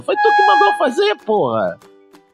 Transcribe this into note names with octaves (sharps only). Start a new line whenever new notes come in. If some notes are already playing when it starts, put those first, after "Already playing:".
G#5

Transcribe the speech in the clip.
Foi tu que mandou fazer, porra.